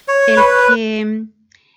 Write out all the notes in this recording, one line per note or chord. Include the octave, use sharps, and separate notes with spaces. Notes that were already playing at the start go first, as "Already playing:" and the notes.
C#5
B4